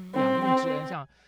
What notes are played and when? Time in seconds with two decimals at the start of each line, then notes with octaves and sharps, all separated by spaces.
0.14 C4
0.44 C4